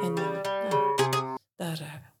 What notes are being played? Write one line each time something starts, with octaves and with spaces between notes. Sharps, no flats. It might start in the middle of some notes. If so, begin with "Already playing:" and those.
Already playing: C#3
G3
G3
C#3
C3 G#4
G#4